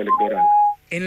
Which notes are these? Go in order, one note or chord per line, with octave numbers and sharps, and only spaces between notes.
C6
G#5
C#5
G#5